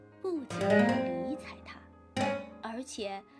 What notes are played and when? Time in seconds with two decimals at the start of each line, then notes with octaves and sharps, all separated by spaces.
0.50 F3
0.61 G3
0.70 G#3
0.79 A#3
0.89 C4
2.17 C4
2.21 C#4